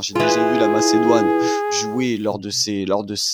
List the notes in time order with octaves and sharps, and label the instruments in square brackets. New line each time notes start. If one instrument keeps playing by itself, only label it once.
[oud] E3 F4 [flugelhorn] G#4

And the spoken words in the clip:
J'ai déjà vu la Macédoine jouer lors de ces lors de,